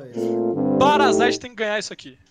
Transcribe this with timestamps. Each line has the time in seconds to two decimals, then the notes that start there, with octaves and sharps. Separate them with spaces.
0.13 A#2 A3 C4 F4 A4
0.52 G2 D3 G3 C4
0.92 A2 A3 D#4 G4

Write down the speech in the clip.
coisa. Parasite tem que ganhar isso aqui.